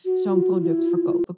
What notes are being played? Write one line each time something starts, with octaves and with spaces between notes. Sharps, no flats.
F#4
F4
F#4
F4
E4
F4